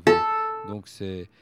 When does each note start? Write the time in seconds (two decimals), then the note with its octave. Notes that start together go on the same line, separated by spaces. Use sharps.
0.07 A4